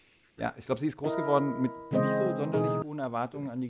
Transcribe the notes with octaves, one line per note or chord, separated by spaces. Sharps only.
E4 A#4 D#5
C#3 E3 G#3 C4 C5 D#5
B2 D3 E3 D#4 G#4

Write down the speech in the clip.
ja, ich glaube, sie ist groß geworden mit nicht so sonderlich hohen Erwartungen an die